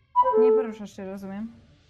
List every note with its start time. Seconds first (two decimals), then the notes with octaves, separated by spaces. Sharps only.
0.15 B5
0.24 C5
0.32 A4